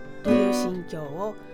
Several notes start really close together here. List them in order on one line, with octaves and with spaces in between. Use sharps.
D4 B3 F#4 C#5